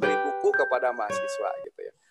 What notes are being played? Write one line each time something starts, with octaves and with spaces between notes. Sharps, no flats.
G4 B4 G5
G6
C#5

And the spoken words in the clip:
dari buku kepada mahasiswa gitu ya.